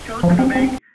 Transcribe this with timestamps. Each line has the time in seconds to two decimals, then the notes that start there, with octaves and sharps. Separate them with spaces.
0.23 F3
0.39 C4
0.55 C4